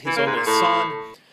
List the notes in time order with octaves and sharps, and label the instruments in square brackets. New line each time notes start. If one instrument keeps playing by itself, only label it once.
[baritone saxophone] E3
A#3
G#2
A#2
A2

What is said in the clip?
his only son.